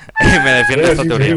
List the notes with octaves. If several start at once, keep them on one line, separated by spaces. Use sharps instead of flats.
A5
G#5
G5
G#5